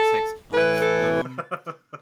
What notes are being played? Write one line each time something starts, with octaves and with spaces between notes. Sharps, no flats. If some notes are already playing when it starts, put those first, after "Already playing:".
Already playing: A4
A2 E3 B4
A4